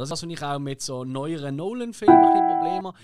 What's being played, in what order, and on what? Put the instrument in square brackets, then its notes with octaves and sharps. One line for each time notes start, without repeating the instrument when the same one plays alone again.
[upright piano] E4 [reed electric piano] F#5 G5